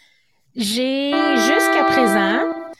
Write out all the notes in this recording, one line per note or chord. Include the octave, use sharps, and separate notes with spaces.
E4 G4